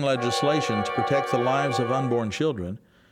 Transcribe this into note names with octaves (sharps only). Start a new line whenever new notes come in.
F#4 A#4 B4 C#5 D5 G5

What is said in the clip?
legislation to protect the lives of unborn children,